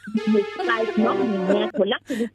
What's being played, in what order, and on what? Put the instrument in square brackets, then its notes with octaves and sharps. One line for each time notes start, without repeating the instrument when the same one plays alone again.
[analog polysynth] G#4 A4
F4 F#4
[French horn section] B2 G3
F#3 D4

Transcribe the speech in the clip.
nesite nokungekho lapho